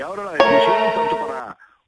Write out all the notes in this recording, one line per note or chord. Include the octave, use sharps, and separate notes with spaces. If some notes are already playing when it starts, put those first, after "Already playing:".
A3 A#4 C#5 A#5